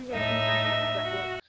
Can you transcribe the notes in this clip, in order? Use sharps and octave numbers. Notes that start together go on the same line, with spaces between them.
A2 D#4 E5
F#4